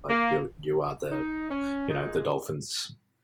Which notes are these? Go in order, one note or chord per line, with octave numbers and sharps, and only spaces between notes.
A#3
D#4
C#4
A#2 G#3 D#4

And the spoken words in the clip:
Like you, you are the you know the Dolphins'